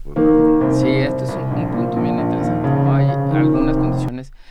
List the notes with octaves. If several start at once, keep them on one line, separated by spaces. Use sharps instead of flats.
D#3 A#3
D#3
C2 C4
C2
C2
C2
A#1
A#2
A#1
A#1
D#2
C#3
C#3
C#3
D#3
C3
F1